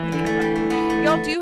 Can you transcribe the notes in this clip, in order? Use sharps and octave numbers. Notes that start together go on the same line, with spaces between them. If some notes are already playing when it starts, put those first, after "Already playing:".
Already playing: E3
D3
A3
G3
A3
B3
A3
A3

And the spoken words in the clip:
my gosh. Y'all do